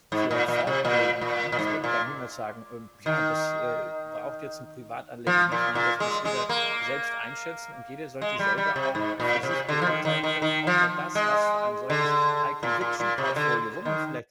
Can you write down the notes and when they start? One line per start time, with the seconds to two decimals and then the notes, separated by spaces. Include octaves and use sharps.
0.12 G#2
0.31 A#2
0.48 A#2
0.67 C3
0.85 A#2
1.21 A#2
1.52 A#2
1.59 G#2
1.84 A#2
3.06 D#3
5.27 F3
5.52 A#2
5.75 A#2
6.00 G#3
6.25 G#3
6.49 A#3
8.22 G#3
8.39 G3
8.58 G3
8.76 C3
8.95 G#2
9.20 A#2
9.43 C3
9.68 D3
9.82 F3
9.87 D#3
10.05 D#3
10.23 D#3
10.42 D#3
10.67 F3
11.15 G#3
11.90 D3
12.63 A#2
12.81 A#2
13.00 A#2
13.18 C3
13.36 D3
13.85 D#3